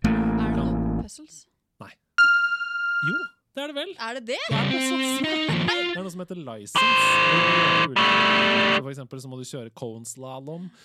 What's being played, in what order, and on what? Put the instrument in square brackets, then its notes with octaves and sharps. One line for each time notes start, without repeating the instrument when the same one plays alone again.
[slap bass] A1 A3 A#3
[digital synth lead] F6
[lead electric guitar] C#3 G3
C4
D#4
D#2 F3
F4
E3 C5
G3 A3